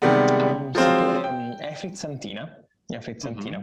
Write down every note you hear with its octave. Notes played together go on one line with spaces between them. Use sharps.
C3 D#3 G3 G#3 B3
F3 F#3 G#3 C4 F4
G5